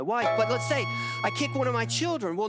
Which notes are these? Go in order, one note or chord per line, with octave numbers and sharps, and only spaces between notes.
A#2 G#4 D5 E5 C#6